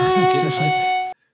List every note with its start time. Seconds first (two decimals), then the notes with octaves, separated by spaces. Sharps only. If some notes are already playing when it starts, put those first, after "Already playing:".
Already playing: F#4
0.12 F#5
0.57 F#5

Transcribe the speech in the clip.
Okay, das heißt,